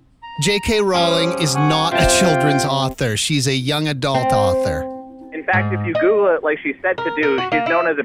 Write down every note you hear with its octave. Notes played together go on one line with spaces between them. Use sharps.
A#5
F3 G3 C#4 D#6
F#5 G#5 C#6
C3 F4 G5 A5
C4
G#2
D#5
A#4
A#4
F#4
A#3
E4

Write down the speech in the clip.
J.K. Rowling is not a children's author. She's a young adult author. In fact, if you Google it like she said to do, she's known as a